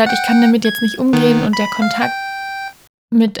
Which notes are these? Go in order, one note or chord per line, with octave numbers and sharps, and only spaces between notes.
F#5 G5
G#6
D#3 B3
B5
F5
G5